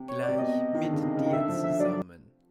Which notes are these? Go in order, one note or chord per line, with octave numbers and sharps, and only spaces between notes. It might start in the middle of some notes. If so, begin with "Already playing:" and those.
Already playing: C3
C#5
C3 D5
B2 D#5
D#3
D3
C#3
C3
C#3
D#3
D3 E5
F3
D3 E5
F#3 D5